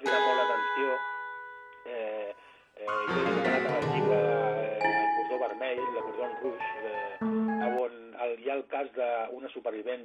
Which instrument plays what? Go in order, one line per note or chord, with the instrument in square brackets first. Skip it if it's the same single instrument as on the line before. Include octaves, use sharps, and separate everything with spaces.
[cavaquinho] G#4 B4 G#5
[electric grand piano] C6 C#6 D#6 F6 F#6
C2 F2 F3 F#3 A#4 C5
A#2 G#3 F5
G#3 A#3 C4 F#4 A6 B6
[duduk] D3 [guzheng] B4
[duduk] B2 [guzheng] D#3 G#3 D4
[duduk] G3
C5
[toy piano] E4 G#5
[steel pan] B4
A4
G#5
C#5
A5
A5
A3
G#5
F#5